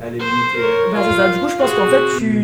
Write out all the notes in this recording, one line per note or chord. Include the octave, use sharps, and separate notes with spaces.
C5
A#4 C#5
F4 F5
F#4 G#4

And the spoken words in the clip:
elle est limitée. Bah, c'est ça. Du coup, je pense qu'en fait, mmh, tu.